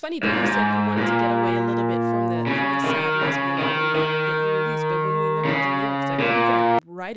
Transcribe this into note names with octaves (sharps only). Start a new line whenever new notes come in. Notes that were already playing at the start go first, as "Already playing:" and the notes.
G#2
A#2
G#2
A#2
C#3
D#3
C#3
D#3
D#3
C#3
A#2